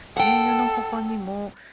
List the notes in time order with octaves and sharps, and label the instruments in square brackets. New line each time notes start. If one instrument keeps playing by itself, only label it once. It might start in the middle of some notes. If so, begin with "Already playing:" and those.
[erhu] A4 [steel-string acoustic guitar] F#5 G5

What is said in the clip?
原油のほかにも、